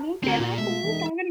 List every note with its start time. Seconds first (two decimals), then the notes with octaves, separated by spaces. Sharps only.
0.23 D2 C4 A#4
0.40 A#2 F4
0.58 B2 G#3 A3 E5
0.83 E1 D#4